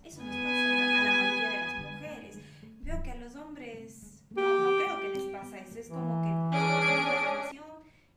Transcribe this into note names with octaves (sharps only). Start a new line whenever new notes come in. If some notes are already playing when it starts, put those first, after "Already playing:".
B3 G#5
G4
E3
C#4 D4 G#4 D7